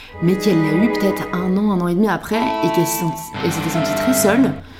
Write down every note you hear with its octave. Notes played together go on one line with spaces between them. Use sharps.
G3 D#4 G#4 B4
A3 E4
G2 D3 C4
E5 F5